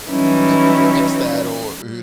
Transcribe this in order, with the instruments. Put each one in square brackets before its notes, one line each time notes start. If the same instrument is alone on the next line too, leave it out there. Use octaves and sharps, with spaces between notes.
[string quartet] E3 F#3 G3 C#4 D#4 E4